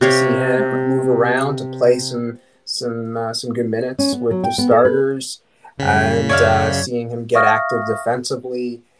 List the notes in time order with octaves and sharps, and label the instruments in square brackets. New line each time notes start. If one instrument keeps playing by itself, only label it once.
[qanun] C3 G4 C#5 F5
[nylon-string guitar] C#4
B3
F#3
G5
B3
A4
B4
[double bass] F#2 G3 [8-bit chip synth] C#3 B6
[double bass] F#2 F#3 [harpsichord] C#5 [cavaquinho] D5 E5 F5
[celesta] E5 F5 C#6 D#6 F6 A#6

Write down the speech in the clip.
To see him move around to play some some uh, some good minutes with the starters, and uh, seeing him get active defensively.